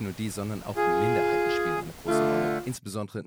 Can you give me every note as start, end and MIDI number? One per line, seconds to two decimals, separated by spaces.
0.77 1.89 65
0.77 1.80 68
2.08 2.58 50
2.08 2.58 57
2.08 2.64 65